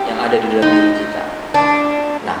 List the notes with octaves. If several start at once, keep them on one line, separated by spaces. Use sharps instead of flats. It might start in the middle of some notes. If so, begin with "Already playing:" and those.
Already playing: G4
D#4
D4